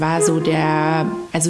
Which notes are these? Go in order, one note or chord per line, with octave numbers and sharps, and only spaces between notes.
G#4
F#4
F4
E4
F#4
F4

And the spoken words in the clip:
war so der, also